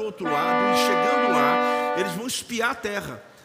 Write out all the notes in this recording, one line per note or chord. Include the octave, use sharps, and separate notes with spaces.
B3 D4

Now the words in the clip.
o outro lado, e chegando lá, eles vão espiar a terra.